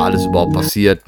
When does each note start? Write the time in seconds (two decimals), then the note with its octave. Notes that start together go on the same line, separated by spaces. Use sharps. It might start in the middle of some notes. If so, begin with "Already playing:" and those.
Already playing: A#3 G#5
0.14 F#2
0.47 D#3